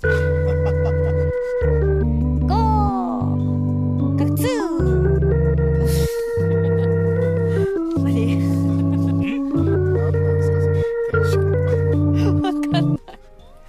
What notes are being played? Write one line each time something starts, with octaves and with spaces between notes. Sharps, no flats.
E2 D3 B4
D2 D3 A#4
G4
A#3
B3
B3
G2 D3
C#4
D4
D4
E4
D2 C#3 E3 F#4
G4
G4
A#4
A#4
G2 E3
B4
A#4
G4
E4
G2 E3 C#4
D4
F#2 D3 E4
G4
F#4
A#4
A#4
F#2 D3 A#4
G4
B4
A#4
D4
C#3 E3